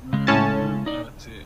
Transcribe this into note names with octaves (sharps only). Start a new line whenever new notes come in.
C#3 G#3
A2 C#4 A5
D#4 D5